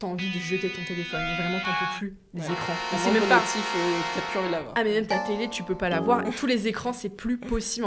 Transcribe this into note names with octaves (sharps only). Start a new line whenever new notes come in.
B3
F5
F#3 A#3 F#4 G#5
A3 A#3 C4 F4 F#4 A#5
A#3 C4 D4 G#5 A6
F#2 G#4 G7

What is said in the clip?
T'as envie de jeter ton téléphone, mais vraiment t'en peux plus des Ouais. écrans. La même pas. notif, euh, t'as plus envie de l'avoir. Ah mais même ta télé, tu peux pas la voir. Tous les écrans, c'est plus possible.